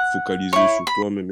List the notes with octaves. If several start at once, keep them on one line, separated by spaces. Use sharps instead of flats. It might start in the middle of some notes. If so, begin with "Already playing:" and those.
Already playing: F#5
E4 C#5 C#6
B5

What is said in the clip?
focalisé sur toi-même